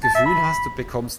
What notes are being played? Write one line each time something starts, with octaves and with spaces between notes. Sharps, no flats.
A5
E5
B5